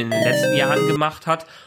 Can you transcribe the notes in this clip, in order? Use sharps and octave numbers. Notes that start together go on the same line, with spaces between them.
C3 D#3 G3 C4 D#4 E5
D#5
D5
C5
G#4